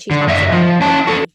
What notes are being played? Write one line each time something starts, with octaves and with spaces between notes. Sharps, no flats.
D3
F#2 D#5 E5
F3
C#4 A5
F#4 A4